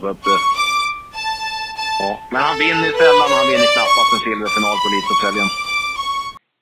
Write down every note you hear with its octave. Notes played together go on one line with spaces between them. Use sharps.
C#6
D6
A5
A5
A4
B4
C#5
D5
C#6
D6
B5
C#6
D6
D6
C#6